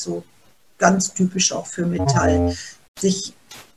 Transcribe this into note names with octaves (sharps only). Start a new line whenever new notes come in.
F#2
C#3
B2
F2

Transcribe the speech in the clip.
so ganz typisch auch für Metall, sich